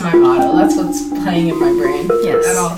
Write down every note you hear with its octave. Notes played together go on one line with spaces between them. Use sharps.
F4
C#4
D#4
D4
D4
D4
E4
F#4
F4
F#4
A#4
A#4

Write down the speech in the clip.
my motto. That's what's playing in my brain Yes. at all